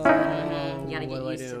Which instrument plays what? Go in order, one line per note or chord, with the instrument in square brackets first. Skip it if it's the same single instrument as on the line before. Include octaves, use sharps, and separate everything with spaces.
[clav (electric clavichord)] C#4 D#4 [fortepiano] E4